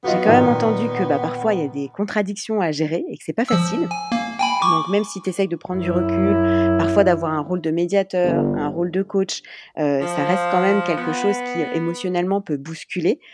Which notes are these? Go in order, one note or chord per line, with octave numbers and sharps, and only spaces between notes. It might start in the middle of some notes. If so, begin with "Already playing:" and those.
F#3 B3 F4 D#5
A#2 D#3
F3 E6
G#5
A#3
G5 G#5 B5
C#6 D6
F#2 E4
G1
F3
B3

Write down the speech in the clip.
J'ai quand même entendu que bah, parfois il y a des contradictions à gérer et que c'est pas facile. Donc même si tu essayes de prendre du recul, parfois d'avoir un rôle de médiateur, un rôle de coach, ça reste quand même quelque chose qui émotionnellement peut bousculer.